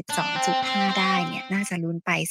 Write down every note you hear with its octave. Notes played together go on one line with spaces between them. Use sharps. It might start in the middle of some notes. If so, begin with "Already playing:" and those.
D4
C4
C4
C4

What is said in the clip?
42.5 ได้เนี่ย น่าจะลุ้นไป